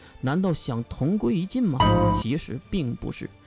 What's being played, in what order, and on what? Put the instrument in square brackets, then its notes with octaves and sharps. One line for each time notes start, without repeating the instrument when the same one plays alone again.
[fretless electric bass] A1 G#2 [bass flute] F3 [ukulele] D#4 B5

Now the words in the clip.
难道想同归于尽吗？其实并不是，